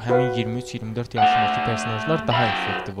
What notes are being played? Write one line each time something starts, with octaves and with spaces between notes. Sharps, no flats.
F#4 B4 F5
A3 F#5
F#2 E5 F5 G5 B5